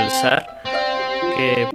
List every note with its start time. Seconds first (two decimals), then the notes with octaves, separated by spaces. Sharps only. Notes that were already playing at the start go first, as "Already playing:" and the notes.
Already playing: C4
0.65 C4